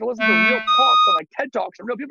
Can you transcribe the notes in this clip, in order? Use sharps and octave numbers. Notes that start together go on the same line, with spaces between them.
A3
D#6